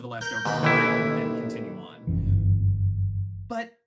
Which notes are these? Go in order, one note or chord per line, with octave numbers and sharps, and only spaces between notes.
A#4 G6
D#2 G#2 B2 B4
A1 D#3 E3 E4
G1 C#2 F#2 E3